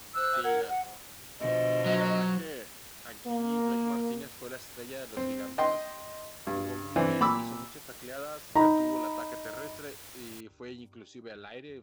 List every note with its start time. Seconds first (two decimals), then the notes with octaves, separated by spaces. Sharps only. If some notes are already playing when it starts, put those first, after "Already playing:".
0.15 C5 E6 F#6
0.43 A#4 F#5 G#6
0.69 F#5
1.40 B2 D3 F3 D#5
1.86 F#3
3.27 A#3
5.17 C4
5.58 D#5 G5 C6
6.47 G2
6.96 E3 C4 D4
7.21 A#2 B5 D6 E6
8.55 D#4 A#5 B5